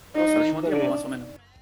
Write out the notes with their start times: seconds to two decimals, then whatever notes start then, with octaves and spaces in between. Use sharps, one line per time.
0.15 D#4
0.72 D4